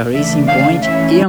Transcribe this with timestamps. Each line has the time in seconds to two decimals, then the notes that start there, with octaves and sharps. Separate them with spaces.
0.12 C#3 E3 A3 D4 E5
0.47 F5
0.81 E3 A3 C#4 E4 E5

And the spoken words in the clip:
a Racing Point e a